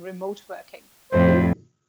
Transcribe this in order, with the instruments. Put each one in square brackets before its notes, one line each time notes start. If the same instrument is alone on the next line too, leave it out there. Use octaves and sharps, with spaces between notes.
[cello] F2 A2 [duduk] C5